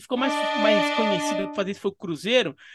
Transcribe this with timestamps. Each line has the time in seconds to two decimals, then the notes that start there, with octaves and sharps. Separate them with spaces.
0.20 D4 D#5